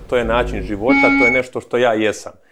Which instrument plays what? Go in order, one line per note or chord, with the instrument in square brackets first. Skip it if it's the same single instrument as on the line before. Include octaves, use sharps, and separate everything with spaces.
[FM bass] G#1
[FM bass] C#4 [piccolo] C#7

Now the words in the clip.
To je način života, to je nešto što ja jesam.